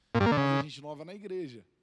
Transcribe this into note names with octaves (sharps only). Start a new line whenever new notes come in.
A#2
G2
A#3
D3
C#3